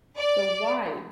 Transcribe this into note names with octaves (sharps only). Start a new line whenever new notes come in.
D5